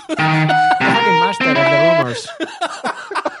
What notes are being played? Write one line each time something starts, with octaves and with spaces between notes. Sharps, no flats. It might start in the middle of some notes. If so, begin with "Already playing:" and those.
D#3
F#5
A2 C3
A#4
C4
E4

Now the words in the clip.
The fucking master of the rumors.